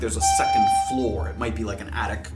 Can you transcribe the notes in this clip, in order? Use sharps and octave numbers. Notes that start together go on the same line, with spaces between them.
G5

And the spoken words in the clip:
there's a second floor. It might be like an attic